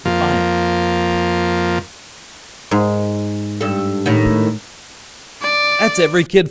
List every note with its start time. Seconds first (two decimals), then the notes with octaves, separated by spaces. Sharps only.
0.05 F2 F3 A#3
2.71 G#2
3.61 G2 A4
4.06 A2 D#3
5.42 D5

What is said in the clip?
defiant. That's every kid